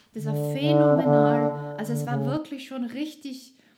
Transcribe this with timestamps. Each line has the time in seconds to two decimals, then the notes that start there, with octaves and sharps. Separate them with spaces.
0.18 D3
0.60 D3
0.97 E3
1.03 D3
1.87 D3
2.08 C#3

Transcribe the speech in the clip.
Das war phänomenal. Also es war wirklich schon richtig,